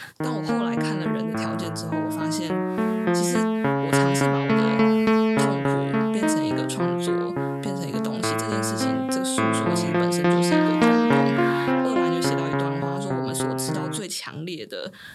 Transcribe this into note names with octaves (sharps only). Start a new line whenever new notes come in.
D#3
A#3
D#3
A3
A2
A2
D#4
D#4
F#3
A3
F3
A3
C#3
C#3
C#3
A3
A3
A3
C#3
C#3
A3
D#4
C3
F3
F4
C#3
C#3
A3
A2
A2
C4
C4
A2
F3
F3
F3
D#4
A#3
C#3
F4
C4
F4
C#3
C#3
C#3
C3
C3
D#3